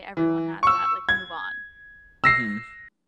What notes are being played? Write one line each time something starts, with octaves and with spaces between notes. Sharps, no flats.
E3
C#6 E6
G#6
E6 A#6 C7